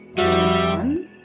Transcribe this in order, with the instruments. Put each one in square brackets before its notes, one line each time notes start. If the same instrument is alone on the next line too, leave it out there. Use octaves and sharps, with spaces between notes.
[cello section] F2 [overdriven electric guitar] G3 [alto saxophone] F#4 [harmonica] E5